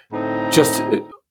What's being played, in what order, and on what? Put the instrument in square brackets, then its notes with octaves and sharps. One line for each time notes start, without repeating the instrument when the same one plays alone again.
[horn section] A2 D3 C4 D#4 A#5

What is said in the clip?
just